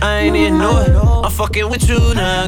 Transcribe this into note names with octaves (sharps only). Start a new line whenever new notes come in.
D#4
F4
D#4
D#4
C4